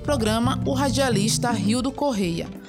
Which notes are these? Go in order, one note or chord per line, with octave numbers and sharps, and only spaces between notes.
D#1 A1
D1 A#2 F#3 B3
C3 D#3 B3
A2 G#3 C#4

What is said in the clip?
programa o radialista Rildo Correia.